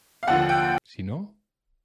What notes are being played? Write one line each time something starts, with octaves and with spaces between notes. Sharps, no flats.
F5
D#2 D3 F3 F#5
G5